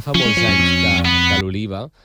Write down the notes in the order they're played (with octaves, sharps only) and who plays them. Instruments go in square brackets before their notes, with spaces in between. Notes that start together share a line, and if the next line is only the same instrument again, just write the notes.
[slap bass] F3 [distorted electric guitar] C#4
[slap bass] G#3
F3
F#2
F2
[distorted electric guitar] B3